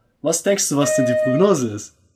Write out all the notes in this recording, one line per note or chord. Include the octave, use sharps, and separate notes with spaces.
D#5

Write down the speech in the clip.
Was denkst du, was denn die Prognose ist?